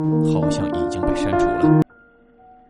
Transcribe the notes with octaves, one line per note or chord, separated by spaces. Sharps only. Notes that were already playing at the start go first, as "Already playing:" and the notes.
Already playing: D#3
A#3
D4
F4
D4
F4
D#3